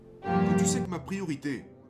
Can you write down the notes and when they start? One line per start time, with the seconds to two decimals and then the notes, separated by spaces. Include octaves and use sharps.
0.24 G2 F3 A#3 G4